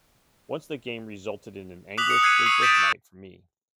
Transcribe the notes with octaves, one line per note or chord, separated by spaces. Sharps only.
D6 D#6 F#6 B6 F7 F#7
C#7
E6 F#6 G#6 C7 C#7 D#7
C#6 D#6 E6 C7 D#7
E6 G6 A6 B6 D7 E7
E7